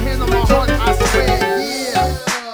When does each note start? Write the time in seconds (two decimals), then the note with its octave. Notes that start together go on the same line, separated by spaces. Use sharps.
0.27 F#4
0.31 F4 G4
0.49 B3 C#4
0.68 C4 D4
0.87 F#4 G#4
1.00 G#4 A#4
1.14 G4 A4
1.28 F#4 G#4
1.41 G4 A4
1.95 F#4 G#4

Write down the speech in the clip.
Hand on my heart, I swear, yeah.